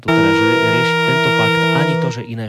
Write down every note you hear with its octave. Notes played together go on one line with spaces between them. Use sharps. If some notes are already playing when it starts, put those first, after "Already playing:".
E3 A#4